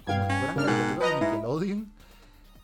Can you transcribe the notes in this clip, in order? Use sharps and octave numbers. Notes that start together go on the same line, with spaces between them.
G2 F5 G5 G#6
C#4
C#3 D4 A#4 F6
G#2 B2 A#4 G5 F#6
F3 B4 D#5 A#5
G#2 E4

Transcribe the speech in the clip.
como si fueran caricaturas de Nickelodeon.